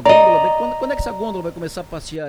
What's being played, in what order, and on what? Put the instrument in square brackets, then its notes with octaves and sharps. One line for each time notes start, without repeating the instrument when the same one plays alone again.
[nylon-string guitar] D5 D#5 [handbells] A#5